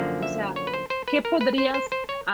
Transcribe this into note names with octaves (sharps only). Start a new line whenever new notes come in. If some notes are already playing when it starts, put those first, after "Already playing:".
Already playing: F#2 D3 F3 A#3
E5
C#5
B4
C5
C5
B4
A#4
B4
C5
C5
C5
C#5